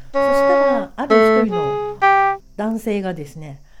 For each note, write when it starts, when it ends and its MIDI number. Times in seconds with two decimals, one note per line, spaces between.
0.15 0.83 61
1.10 1.41 57
1.51 1.91 68
2.02 2.32 67